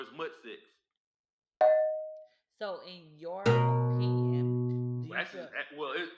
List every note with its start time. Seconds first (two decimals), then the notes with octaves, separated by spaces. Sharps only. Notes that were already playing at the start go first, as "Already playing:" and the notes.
1.61 D#5 F#5
3.46 B2 A#4